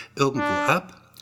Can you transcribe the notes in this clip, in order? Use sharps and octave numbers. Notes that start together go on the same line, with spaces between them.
D4